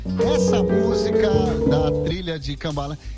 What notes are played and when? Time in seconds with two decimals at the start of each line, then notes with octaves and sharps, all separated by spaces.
0.05 F#2
0.19 A#4
0.26 B4
0.37 F#2
0.48 G#4
0.69 A3 G4
0.91 G#4
1.02 A3
1.13 A4
1.34 D2 A#4
1.61 A#4
1.66 D3 B4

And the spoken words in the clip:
essa música da trilha de Cambala,